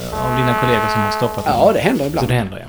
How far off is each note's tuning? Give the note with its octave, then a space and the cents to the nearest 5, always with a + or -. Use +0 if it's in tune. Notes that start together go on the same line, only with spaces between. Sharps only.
A3 -35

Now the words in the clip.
av dina kollegor som har stoppat Ja, någon? det händer ibland. Så det händer, ja.